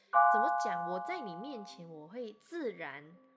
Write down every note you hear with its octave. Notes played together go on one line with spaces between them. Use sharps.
F5 G#5 C6 D6 F#6